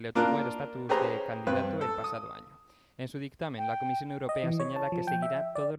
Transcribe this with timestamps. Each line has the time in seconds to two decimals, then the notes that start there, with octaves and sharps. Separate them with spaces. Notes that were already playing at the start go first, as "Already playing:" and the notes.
0.15 A#3 D4 F4 A#4 A5 F#6
0.89 C#4 G4 G#4 B4 C5 A#5
1.47 G2 C4 B4 F#6
1.81 A4
2.04 D#6
3.58 G5
4.29 D#5
4.43 E3
4.60 C#5
4.76 A5
4.92 F3
5.07 G5
5.22 E5
5.55 D5